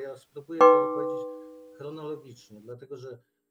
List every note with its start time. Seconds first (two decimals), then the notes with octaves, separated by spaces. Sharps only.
0.61 D#4 B4 G5 C6 D6